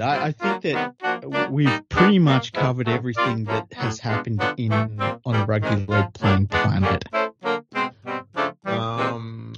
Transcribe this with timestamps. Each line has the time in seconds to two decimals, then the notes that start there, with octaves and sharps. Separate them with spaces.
0.11 G3 C4 F4
0.41 F#3 A#3 D4 F4
0.72 C3 D#3 G3 B3
1.03 F3 A#3 D4 F#4
1.33 F#3 A#3 D4
1.64 G3 A#3 D#4
1.94 D#3 G#3 B3 D4 G4
2.25 B2 G3 A#3
2.55 A2 F3 G#3 B3 E4
2.86 F#2 C#3 F#3 A3
3.16 G3 C4 F4 A#4 D5
3.47 F3 A#3 C#4 E4 G4
3.77 A2 F#3 B3
4.08 B2 G#3 B3 D4 F4
4.38 D3 F#3 B3 D4 F4
4.69 G2 E3 A3
4.99 A#2 G3 C4
5.30 A2 E3 G3
5.61 C3 D#3 G#3 C4
5.92 F3 G#3 C#4 F4
6.21 A2 F#3 A#3 D4 F#4
6.52 E3 G#3 B3 D4
6.83 F#2 D3 G3 A#3 C#4
7.13 A3 C#4 E4 A4 C5
7.44 D3 F#3 A#3
7.74 B2 G#3 C4
8.05 B2 G3 C4
8.35 C#3 F3 A3 D4 F4
8.66 G2 E3 G3
8.97 C3 E3 G#3 C4